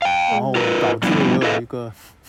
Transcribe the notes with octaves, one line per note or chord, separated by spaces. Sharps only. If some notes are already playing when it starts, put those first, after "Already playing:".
F5 G5
F4 A#4 B4
F3 G3 B3 D4 E4
E4 G#4 A4 B4 D#5 F5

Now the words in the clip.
然后嗯导致我有一个，